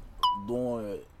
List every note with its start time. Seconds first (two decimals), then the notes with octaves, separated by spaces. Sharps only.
0.23 B5